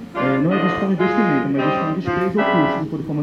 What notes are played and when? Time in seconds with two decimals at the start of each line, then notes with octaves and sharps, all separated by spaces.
0.15 G2 G#3 D4 F4
0.50 A2 D3 F3 D4 D#5
0.99 G#3 F4 D#5
1.57 G3 C4 D#5
2.05 F3
2.37 C#3 C4 D4 E5 B5